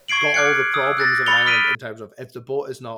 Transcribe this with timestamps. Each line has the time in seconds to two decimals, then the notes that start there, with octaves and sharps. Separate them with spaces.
0.08 C#6 G#6 C7 D7 F#7
0.34 D6 F6 F#6 G#6 C#7
0.74 D#6 E6
0.98 F#6 A6 A#6
1.26 B5 A6 C#7 F7 G7
1.45 B5 D#6 F6 B6 D7 D#7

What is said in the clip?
got all the problems of an island in terms of if the boat is not